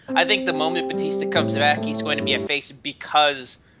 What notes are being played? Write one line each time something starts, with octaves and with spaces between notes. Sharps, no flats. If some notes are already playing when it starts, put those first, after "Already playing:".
C4
G4
G3
A2
A3
G2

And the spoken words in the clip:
I think the moment Batista comes back, he's going to be a face because